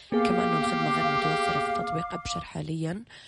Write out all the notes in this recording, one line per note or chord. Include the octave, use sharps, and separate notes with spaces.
A#3 B3 G4 G#4 F5 D6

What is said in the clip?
كما أنه الخدمة غير متوفرة في تطبيق أبشر حاليا